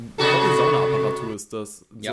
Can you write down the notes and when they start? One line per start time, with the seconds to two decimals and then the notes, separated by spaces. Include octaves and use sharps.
0.18 C3 F#4 A4